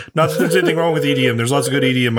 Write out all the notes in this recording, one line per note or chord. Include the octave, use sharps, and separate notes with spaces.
A#4 C5
A4 B4
G#4 A#4
A4 B4
A#4 C5
A4 B4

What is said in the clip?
Not that there's anything wrong with EDM. There's lots of good EDM.